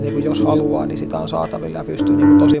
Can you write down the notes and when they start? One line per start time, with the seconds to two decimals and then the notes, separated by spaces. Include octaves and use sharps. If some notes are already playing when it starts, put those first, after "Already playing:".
Already playing: A2
0.17 G2
0.40 A2
1.99 G2
2.22 G2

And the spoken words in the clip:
niin kuin jos haluaa, niin sitä on saatavilla ja pystyy niin kuin tosi